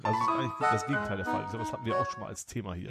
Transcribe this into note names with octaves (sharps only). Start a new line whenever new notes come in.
A5
B5
C#6
E4 D#6
A4 D#5 F#5 E6
G#3 F#6
B3 D#4
D#4
F#4 C#5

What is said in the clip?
Also ist eigentlich das Gegenteil der Fall. Ich glaube, das hatten wir auch schon mal als Thema hier.